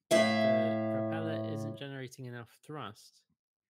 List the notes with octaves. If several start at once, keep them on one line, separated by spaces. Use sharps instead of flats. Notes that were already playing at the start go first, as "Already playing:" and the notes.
A2 E5 F5